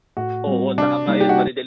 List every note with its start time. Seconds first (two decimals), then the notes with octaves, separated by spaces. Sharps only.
0.17 A2 F#4
0.47 G3 C4
0.77 C3 D4
1.07 G3 A#3 D#4
1.20 G4
1.29 F#4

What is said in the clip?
Oo, tama yun Maridel.